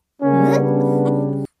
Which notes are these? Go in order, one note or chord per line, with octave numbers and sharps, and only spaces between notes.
C#3 G3 A#3 C#4
B3 D4